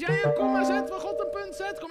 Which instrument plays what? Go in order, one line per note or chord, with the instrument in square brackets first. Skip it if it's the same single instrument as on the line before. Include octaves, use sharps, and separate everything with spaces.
[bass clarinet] D#3 [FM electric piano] A#4
[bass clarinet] D3 [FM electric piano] D5
[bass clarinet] C4 [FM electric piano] D#5
[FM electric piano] D5